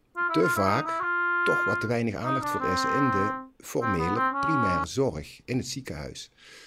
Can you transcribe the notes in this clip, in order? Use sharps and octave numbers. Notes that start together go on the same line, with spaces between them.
F4
E4
F4
E4
D#4
E4
F#4
F4
D#4
D4
C4
C4
B3
C4
C#4